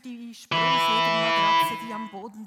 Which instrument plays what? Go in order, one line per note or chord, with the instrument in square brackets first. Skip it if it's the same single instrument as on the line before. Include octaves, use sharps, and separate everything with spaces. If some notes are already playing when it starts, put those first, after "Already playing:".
[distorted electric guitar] E3 E4